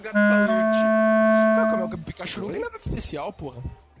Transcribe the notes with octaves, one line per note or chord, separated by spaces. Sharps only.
G#3
A3